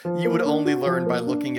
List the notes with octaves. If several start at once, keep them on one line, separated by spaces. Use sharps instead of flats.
F3
A#3
D4
F#4
F3
A#3
D4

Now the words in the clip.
you would only learn by looking